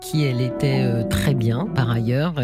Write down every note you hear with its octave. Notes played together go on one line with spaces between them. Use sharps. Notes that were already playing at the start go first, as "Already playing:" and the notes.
Already playing: F#4
D4 E4
D4 E4
A3 B3
G3 A3
F3
F3
E3 F#3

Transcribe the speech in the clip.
qui elle était euh, très bien par ailleurs,